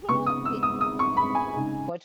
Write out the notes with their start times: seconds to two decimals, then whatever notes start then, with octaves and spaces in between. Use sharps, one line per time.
0.09 C#3 G#3 B3 C#6
0.26 D#6
0.45 E6
0.63 D#6
0.81 D#6
0.99 C#6
1.17 B5
1.35 G#5
1.53 C#3 G#3 D#4